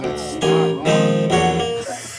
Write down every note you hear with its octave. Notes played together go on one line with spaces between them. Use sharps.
D2
A1 A#3 G#5 C6
D#3 F3 G#3 C4 D#4
A#1 E2 D3 F#4 C#5
A#3